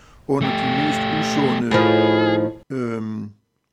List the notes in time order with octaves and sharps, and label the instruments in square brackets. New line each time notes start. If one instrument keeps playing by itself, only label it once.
[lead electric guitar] A3 G4
[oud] A2 D#3 F3 [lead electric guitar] G#4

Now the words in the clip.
under de mest usunde øhm,